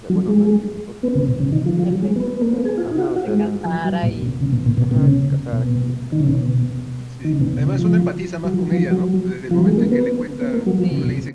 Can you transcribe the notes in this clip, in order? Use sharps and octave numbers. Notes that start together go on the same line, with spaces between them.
F#3
G#3
B3
C#3
B2
C#3
D#3
F3
F3
F#3
G#3
B3
A#3
B3
G#4
F4
D#4
F#4
F4
F#4
G#3
F3
F#3
A#2
B2
C#3
B2
A#2
B2
B2
C#3
B2
D#3
C#3
B2
D#3
C#3
B2
B2
C#3
F3
F#3
F3
F3
F#3
F3
F#3
G#3
A#3
B3
B3
A#3
F#3
F3
C#3
B2